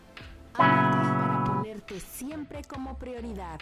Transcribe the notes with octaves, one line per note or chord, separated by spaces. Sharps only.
A#2 C#3 F#3 B3 C#4 E4